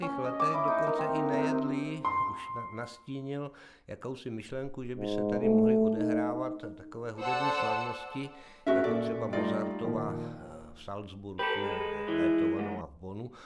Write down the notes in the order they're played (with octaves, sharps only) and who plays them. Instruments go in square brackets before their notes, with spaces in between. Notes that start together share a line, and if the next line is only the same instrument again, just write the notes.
[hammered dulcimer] C#4
D#5
D6
E4
D#4
A#4
C4
C3
[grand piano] C6
[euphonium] G#2
A3
D#4
[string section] A4 C5 D5 F#5 A5 E6
[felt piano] C#3 C#4 [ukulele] F#4 A#4 E5
[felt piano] A#2 A4 [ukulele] D5
[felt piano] G3 A3 D#4 [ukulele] F4 D5 D#5
[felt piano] A#2 D#3 F3
[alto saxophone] G4 [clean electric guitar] A4 B4
[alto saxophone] G#3
[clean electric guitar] E3
G#2